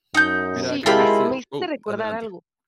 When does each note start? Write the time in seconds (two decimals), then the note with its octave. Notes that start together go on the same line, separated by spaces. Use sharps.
0.15 F#2 D#4 G6
0.86 G#3 C4 E4 F4 G4 A#4 A5 B5